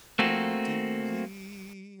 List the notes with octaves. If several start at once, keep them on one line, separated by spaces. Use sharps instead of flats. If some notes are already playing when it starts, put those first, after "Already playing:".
A3 A#3 C4 F#4